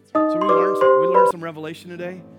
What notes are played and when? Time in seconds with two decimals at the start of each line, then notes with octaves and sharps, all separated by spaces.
0.15 D#4 D#5 D#6
0.41 C6
0.49 G4 B4 D5 D6
0.81 G4 C5 C6
1.14 B4 D5 B5